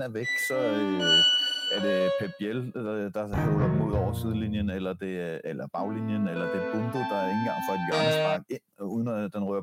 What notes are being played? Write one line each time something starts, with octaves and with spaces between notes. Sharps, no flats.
B6
D4
F#6
F#6
C#5
F#1 F2 D#3
C3 D#3 F3 F#3
F2 A#2
A3 C4
B4
G5 A5
D#3 A#4